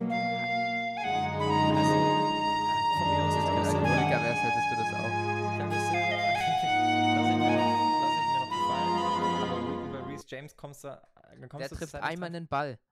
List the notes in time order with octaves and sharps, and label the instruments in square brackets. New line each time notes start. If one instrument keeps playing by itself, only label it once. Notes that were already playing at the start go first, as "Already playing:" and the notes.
Already playing: [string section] B2 F#3 A#3
[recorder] F5
G#5
[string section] F#2 D3 F3 G#3 D#4 [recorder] F#5
[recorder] B5
A#5
A#5
[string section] F#2 D#3 G#3 D4
[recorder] G#5
F#5
G#5
[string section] G#2 F3 G#3
[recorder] G#5
F5
D#5
F5
G#5
F#5
[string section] G#2 F3 A#3 D#4
[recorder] F#5
G#5
A#5
[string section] F#2 F3 G#3 B3 F4 [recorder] B5
[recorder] A#5
B5
B5